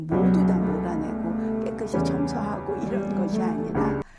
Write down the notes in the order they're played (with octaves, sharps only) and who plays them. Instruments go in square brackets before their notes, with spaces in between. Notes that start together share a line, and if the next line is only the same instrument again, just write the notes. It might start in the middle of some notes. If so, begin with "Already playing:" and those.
[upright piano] C#2 B2 G3 [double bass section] F#3
[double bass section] A3
A3
[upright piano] E2 C#3 G3 C#4
[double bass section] G3
A3
[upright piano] C#2 C#3 G3 D4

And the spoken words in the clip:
모두 다 몰아내고 깨끗이 청소하고 이런 것이 아니라